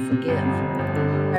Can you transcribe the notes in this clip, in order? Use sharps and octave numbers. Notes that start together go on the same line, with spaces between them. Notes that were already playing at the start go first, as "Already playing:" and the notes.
Already playing: C3
C3
G1
F2
G1
G1
D3
G3